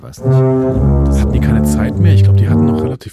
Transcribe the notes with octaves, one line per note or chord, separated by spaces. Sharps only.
C3
C#2
D2
G2
D#2